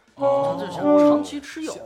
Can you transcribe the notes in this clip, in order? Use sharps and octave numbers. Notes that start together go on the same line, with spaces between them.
C#4
D4